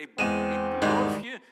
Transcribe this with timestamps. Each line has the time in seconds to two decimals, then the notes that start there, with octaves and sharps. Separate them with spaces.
0.19 E2 G#3 C4 D#7 E7
0.82 G#2 D#3 G3 G#3